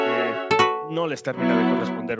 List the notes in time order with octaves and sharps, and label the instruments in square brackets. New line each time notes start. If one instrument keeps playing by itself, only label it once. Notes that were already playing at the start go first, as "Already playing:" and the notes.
Already playing: [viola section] C#4 F#4 C#5 E5 [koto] A4
[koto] A4
F#4 B4
[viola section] F#3 B3 E4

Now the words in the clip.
que no les termina de corresponder